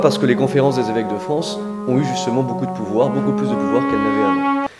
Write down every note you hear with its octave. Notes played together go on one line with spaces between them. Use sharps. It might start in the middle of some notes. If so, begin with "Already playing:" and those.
Already playing: G#3
F#3
G#3
F#3
F#3
G#3
C#4